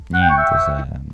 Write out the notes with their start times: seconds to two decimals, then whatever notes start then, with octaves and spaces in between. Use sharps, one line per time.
0.14 F#5
0.22 G5
0.30 C#6
0.38 E5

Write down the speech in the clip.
Niente, se,